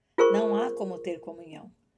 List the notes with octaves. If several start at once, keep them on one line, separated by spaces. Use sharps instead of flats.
F4 G#4 A#4 C5 C#6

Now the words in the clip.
Não há como ter comunhão.